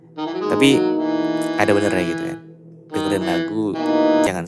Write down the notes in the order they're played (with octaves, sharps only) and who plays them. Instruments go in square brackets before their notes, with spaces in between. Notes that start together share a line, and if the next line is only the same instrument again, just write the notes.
[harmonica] D#3
E3
F#3
[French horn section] E2 B2 A#3 D#4 [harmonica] G#3
[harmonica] F#3
E3
D#3
E3
[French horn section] B2 A#3 D#4 [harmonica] E3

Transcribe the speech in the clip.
Tapi ada benernya gitu kan. Dengerin lagu jangan